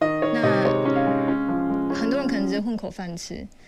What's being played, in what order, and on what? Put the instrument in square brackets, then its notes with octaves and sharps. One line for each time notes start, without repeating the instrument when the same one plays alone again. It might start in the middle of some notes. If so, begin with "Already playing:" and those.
[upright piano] D#3 D#5
D#3 C#5
C3 D#5
G#3 C#5
C#4
F5
G#3
C#4
F3
G#3
C#4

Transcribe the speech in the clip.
那很多人可能只是混口饭吃，